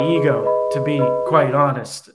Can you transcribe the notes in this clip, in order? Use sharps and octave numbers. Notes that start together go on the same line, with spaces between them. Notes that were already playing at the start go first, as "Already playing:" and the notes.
Already playing: G#4 B4 D#5 B5
G#4
B4 D#5 B5
G#4
B4 D#5 B5
F#4